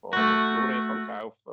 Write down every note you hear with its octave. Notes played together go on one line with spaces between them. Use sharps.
A3 F#4